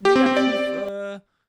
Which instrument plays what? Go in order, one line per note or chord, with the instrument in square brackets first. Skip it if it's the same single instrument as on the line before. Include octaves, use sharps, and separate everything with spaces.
[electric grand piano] G4
C4
C4
D5